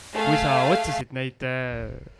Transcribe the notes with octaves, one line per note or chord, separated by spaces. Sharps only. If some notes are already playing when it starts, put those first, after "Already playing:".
A3 G#4 F5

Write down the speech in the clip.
kui sa otsisid neid äh,